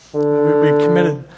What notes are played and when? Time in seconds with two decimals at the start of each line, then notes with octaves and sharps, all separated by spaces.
0.15 D3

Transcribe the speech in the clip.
that we would be committed,